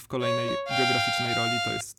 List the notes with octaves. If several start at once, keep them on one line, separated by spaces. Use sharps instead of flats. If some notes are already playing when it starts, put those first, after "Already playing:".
C#5
F5 G5
F5